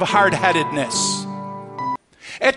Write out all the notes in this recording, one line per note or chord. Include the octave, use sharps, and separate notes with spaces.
A#2 F#3 A3 B5
D3 G3
C3 B5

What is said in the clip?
hard headedness. At